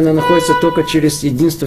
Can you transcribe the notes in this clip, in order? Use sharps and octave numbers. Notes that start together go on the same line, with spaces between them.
B4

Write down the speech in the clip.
она находится только через единство